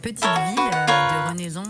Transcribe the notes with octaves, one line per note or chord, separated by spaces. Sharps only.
E4 A4 A#4 C#5
F#4
F#4 B4
F#5
F4 A#4 B4 C#5